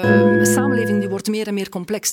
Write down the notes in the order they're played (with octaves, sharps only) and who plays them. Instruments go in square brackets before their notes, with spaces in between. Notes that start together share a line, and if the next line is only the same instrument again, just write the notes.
[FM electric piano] A2 G#3 F4 B4 G#6